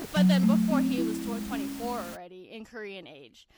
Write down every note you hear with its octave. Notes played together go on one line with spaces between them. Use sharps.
F#3
A3
C4
E4
G#3
C#4
A3